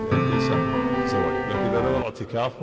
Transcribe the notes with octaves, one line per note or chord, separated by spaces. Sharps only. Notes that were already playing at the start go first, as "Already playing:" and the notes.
Already playing: A3
C3
A3
C3
B3
G4
G4
G4
G3
E2